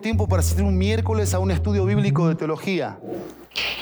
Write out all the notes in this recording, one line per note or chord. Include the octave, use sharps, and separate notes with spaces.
E2
F#2
F#2
E2
F#2
E2
F#2
A2
C#3
C#3
E3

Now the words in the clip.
tiempo para asistir un miércoles a un estudio bíblico de teología.